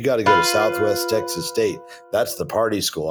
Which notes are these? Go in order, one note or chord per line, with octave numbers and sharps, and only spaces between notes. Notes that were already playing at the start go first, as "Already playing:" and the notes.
F4 B4 F5